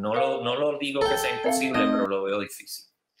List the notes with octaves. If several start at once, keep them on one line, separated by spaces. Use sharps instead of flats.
A#4 F5
A4 G5 A#5
C4 E5 F5
A3 C4 D#4 D#5